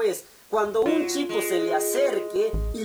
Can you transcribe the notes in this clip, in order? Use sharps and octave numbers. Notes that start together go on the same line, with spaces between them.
F#3 F4
G#3
A1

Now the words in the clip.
es cuando un chico se le acerque y